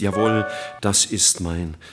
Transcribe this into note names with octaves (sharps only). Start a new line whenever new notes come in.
C#5
D5
F#5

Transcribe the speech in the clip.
Jawohl, das ist mein